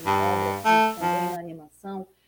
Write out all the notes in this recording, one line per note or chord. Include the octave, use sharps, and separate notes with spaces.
G2
A3
F3